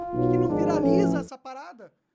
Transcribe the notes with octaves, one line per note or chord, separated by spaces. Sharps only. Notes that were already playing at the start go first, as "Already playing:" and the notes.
Already playing: F4
B1 B2 F#3
G#1 G#2 F3 D4
A1 A2 F3 C#4